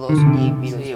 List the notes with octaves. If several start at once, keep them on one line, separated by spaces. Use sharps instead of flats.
D#3
D3
C3